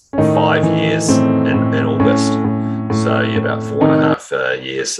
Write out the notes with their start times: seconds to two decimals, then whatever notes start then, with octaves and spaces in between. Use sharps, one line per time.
0.13 C#4
0.18 A2 D#3 D#4
0.63 E3
1.09 A2 C4
1.54 A2
2.00 A2 C#4
2.45 A2
2.90 A2
3.36 A2
3.81 C3 D#3 D#4